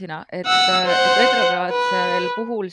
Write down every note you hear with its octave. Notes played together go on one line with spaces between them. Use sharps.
F#5 E6
C5 F#5
B4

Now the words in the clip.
sina, et, äh, et retrograadsel puhul